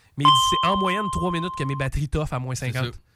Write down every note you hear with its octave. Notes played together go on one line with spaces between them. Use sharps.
C6 G7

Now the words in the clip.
mais il dit, c'est en moyenne 3 minutes que mes batteries t'offrent à moins 50.